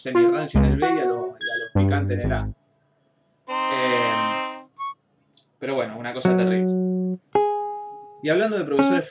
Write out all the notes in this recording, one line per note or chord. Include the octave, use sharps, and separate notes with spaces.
F4
C#2
F#4
G#6
G2
G#1
C4 D#4 C5
C#6
F#3
G#4
C#4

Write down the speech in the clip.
semi-rancios en el B y a los, y a los picantes en el A. Eh, pero bueno, una cosa terrible. Y hablando de profesores